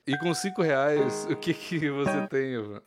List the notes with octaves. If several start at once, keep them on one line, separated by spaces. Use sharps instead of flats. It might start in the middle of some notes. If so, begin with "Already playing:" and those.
F#5 G6
D#3 G#3
G3 D#4 C#5 D#5 G5